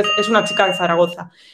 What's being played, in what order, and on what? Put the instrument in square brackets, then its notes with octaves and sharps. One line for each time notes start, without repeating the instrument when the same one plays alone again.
[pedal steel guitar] D#5 [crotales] F7